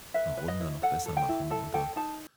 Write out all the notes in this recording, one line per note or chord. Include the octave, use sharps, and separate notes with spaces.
B4 E5
B4
D#5
E4
A4 F#5
A4
G5
E4
A4 A5
A4 G5
D#4 A5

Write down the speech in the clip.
noch runder, noch besser machen oder